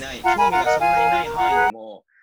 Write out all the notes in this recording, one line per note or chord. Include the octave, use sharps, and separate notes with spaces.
F4 F#5 A#5
A#4 G#5 B5
F4 F#5 A#5
A#4 D#5 F#5
F4 F5 G#5
A#4
F4
A#4
F4 F#5 A#5
G#4 B4